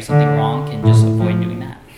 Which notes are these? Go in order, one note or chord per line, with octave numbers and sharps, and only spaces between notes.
D3
A2
F3